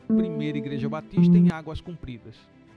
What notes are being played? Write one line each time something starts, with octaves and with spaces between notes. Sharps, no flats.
A3
F3